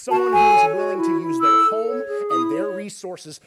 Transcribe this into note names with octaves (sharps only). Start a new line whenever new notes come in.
F#4 A5
A4 G#5
C#5
F#4
E4
E4
A4 E6
A4
C#5
G#4
E4 D#6
C#5